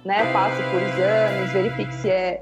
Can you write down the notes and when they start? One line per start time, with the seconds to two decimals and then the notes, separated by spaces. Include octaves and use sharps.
0.19 C3 D#4 E4 G4 B4 C5 F5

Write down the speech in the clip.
né, passe por exames, verifique se, é,